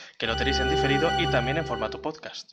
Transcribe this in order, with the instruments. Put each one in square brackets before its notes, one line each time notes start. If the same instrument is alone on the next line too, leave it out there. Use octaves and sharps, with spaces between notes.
[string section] C#2 G4 F#6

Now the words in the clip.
que lo tenéis en diferido y también en formato podcast.